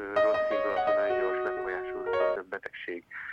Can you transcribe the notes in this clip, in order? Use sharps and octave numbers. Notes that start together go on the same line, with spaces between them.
D#5
D#5
C#5
F#5
D#5
F#4
F#4
A#4
C#5
D#5